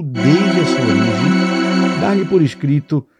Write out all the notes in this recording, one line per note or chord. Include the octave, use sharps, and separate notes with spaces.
F#3 C4 E4 E5 F#6 C#7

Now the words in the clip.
desde a sua origem, dar-lhe por escrito,